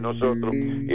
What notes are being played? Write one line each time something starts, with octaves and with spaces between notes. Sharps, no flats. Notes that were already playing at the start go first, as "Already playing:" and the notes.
Already playing: A#2
A#2
C#3